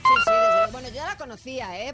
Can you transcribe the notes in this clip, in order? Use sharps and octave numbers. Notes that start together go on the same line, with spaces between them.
C6
F6
E5